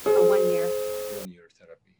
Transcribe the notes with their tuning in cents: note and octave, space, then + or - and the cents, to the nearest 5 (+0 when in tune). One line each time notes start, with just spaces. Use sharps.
G#4 +35 C5 +0